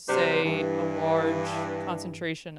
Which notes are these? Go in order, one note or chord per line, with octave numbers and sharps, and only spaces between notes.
G2 C3 F#3 D4 G4 C5
G2 E3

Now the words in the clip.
say, a large concentration